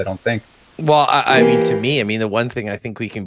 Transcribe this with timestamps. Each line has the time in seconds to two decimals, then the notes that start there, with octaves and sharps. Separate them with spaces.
1.30 G4
1.33 E3
1.37 A#3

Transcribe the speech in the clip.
I don't think. Well, I, I, mean, to me, I mean, the one thing I think we can